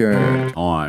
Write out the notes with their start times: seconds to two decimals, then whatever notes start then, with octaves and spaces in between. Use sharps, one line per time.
0.13 C3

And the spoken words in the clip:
euh,